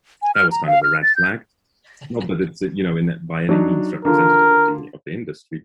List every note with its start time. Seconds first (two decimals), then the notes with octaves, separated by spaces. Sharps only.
0.22 G#5
0.35 F6
0.52 A#5
0.67 F5
0.83 F6
1.02 A6
1.16 G6
3.49 F#3 D4 D#4
4.05 D3 F4 A#4